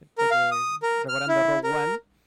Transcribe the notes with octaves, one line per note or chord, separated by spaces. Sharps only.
A#4
F5
D#6
A#4
F6
E4
A#4